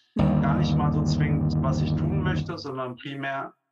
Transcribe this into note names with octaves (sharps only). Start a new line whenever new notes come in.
G1 D#2